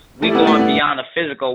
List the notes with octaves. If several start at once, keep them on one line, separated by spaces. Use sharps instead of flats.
G3 A3 E4 A4 D5
B3
A3
B3